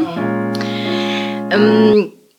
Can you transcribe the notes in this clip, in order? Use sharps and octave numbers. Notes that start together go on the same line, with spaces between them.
A#2 G#3 C#4 F4
G#3 C#4 F4 G#4
A#2 F#3 C#4 F4 A#4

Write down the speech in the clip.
Mhm. Ähm